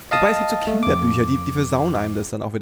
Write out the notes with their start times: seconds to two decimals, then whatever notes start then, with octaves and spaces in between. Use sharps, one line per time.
0.11 D#5 F5 A5 D#6
0.67 A3
0.83 F2 D6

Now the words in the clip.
Wobei es gibt so Kinderbücher, die, die versauen einem das dann auch wieder.